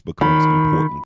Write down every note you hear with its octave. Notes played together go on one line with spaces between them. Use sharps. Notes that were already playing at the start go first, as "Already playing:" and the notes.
D#3 B5